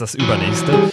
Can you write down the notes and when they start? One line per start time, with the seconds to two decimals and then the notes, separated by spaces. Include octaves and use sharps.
0.20 E3 F#3
0.73 G3 G#4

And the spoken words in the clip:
das übernächste.